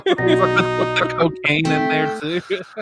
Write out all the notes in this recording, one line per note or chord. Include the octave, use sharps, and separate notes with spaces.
B1 D#4 F#4 D5 F#5 A#6
A3 C4 D#4 G5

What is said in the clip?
Like, Put the cocaine in there too.